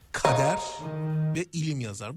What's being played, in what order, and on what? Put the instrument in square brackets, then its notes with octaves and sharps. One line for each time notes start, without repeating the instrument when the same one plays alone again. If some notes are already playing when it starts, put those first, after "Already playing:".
[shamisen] D#4
[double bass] D#3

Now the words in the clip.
Kader ve ilim yazar.